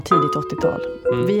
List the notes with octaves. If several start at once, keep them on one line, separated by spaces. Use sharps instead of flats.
F#4 A4 C5 D#6
E4 B4
F#4 B4